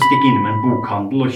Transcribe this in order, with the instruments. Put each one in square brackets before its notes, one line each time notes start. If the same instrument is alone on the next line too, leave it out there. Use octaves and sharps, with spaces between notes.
[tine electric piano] B5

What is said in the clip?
stikke innom en bokhandel og